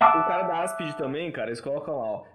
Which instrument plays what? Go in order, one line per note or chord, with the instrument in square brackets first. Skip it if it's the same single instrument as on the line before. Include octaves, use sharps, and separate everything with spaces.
[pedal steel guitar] E5 F#5 A5 D6 E6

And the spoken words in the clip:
O cara da Aspid também, cara, eles colocam lá, ó.